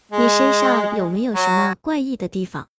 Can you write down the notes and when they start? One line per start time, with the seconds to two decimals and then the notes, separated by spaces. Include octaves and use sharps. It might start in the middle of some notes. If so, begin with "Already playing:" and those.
0.12 G#3
1.35 F#3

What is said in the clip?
你身上有没有什么怪异的地方？